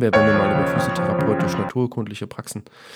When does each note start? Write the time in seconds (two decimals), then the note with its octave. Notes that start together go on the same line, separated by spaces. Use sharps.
0.13 D#2 C#5
0.34 F3
0.55 C#3
0.76 F2
0.97 F3
1.19 C#3
1.39 F2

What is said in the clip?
wir, wenn wir mal über physiotherapeutisch-naturkundliche Praxen